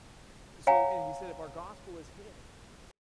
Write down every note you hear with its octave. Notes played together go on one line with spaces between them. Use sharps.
C#5 F5 F#5 G#5 A#5